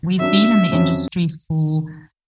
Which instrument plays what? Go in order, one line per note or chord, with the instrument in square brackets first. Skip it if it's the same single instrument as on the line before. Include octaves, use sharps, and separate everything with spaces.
[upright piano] F#3 C#4 D4 [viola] E5
[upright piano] F2 F#3 C#4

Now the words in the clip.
We've been in the industry for